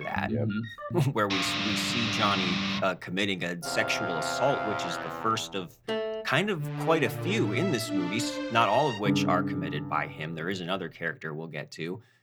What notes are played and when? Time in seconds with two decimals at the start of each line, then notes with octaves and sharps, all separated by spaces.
0.01 C#6
0.16 G2
0.33 A2
0.50 F6
0.63 A#6
0.78 D5
0.90 A#2
1.31 G2 F3
3.63 E2 C3 F5
5.89 A3
6.56 D3
7.05 A#2
7.39 E5
7.84 D4
8.14 C5
8.52 A#5
9.05 G2 C#3